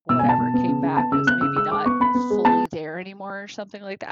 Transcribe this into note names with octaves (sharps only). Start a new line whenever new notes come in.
B2 E6
G#5
B2
A5
B2
B3
C#3
C#3
B3 A5
C#3 E6
B3 F#6
C#3 E6
G#3 E6
G#3 D6
B3 C#6
B3 B5
B3
G#3
B3 A5